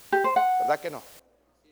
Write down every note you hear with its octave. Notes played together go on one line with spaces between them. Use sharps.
G4
C5
F#5